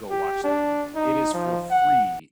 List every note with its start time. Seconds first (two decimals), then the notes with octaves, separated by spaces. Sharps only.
0.10 G4
0.44 D4
0.95 D#4
1.34 F3
1.71 F#5